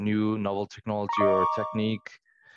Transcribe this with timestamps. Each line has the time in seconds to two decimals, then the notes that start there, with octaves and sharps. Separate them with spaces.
1.09 A#5
1.13 C#6
1.17 D6
1.21 D#5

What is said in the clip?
new novel technology or technique,